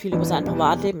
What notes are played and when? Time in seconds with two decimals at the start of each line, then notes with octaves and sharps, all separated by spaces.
0.12 A1 G2 E3 B3
0.43 E2 B2 G3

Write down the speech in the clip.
viel über sein Privatleben